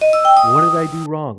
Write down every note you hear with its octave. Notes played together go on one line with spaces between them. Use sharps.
D#5
E6
G5
D#6